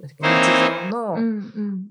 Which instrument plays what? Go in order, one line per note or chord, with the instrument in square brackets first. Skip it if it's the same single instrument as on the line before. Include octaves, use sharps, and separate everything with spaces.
[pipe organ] E3 A#3 C4 D#4 C5 C#5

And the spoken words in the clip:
日常の、うんうん。